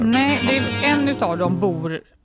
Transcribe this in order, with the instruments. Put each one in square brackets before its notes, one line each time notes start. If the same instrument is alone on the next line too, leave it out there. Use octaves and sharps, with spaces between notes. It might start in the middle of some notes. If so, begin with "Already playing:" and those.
Already playing: [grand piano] G#2
[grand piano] G2 [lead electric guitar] C4
[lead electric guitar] G#3
A#3
[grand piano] G2
G#2
G#2
A#2
C3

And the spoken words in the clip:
Nej, det är, en utav dem bor